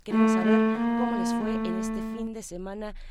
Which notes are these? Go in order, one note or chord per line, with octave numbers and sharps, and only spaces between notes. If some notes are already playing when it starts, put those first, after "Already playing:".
A3
A3
A#3
A3